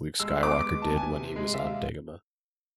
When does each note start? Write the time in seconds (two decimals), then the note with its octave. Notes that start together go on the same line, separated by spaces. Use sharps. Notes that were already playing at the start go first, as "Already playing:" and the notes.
0.20 G#3 E6
0.43 B3 D6
0.66 G#3
0.82 A5
0.89 B3
0.97 G#5
1.13 C3
1.36 G#3
1.54 E5
1.59 C3 F5